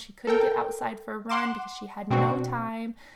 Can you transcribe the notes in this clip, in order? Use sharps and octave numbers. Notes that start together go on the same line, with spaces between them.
A4 A#4 G5
F#5 C6 D6 E7
B2 C4 D4 F#4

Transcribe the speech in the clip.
She couldn't get outside for a run because she had no time.